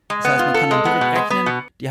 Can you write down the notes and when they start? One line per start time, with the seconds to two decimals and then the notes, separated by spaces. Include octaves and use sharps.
0.10 G#3
0.25 B3
0.39 F4
0.54 A4
0.71 G#3
0.85 B3
1.01 B2
1.15 G#3
1.30 B3
1.46 B2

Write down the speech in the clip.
Das heißt, man kann dann direkt rechnen, die